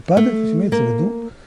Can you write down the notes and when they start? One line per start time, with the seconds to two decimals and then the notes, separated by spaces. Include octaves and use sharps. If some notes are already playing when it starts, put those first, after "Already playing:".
0.17 A3
0.72 A#3